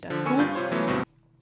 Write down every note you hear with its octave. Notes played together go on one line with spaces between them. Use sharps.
D3 F3
D3 A#3 G#5 C#6 E6 C#7
G2 F4 G6
C3 F4 C5 C#5
E3 F#3 A3 B3 C#4 E4
D2 G2 B2 C4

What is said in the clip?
dazu.